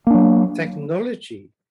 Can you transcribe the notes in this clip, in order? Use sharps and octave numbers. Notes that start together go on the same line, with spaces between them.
F#3 A#3 D4